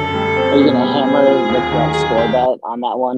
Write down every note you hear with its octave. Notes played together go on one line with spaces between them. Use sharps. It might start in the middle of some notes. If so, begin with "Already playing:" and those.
Already playing: F#2 D3 A4
G3
C4
B2 G#4
G3
C4
F4
D#2
D#3
F#3 G#4
D#2 G4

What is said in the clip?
Are you going to hammer the correct score bet on that one?